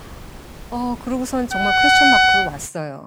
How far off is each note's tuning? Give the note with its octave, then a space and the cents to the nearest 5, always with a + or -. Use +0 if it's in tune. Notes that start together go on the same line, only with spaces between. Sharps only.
F#5 +20